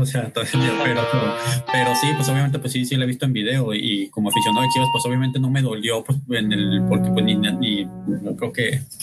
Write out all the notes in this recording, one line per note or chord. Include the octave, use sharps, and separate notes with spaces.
E3 A#4
F4 D5
G4 A5
A#5
A#1 F#3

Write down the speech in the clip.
O sea, todavía, pero, pero sí, pues obviamente, pues sí, sí la he visto en video y como aficionado de Chivas, pues obviamente no me dolió, pues, en el, porque pues ni, ni creo que